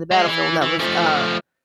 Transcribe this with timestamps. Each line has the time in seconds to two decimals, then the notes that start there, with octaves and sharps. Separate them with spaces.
0.11 G#3
0.27 E3
0.62 E3
0.79 F3 A3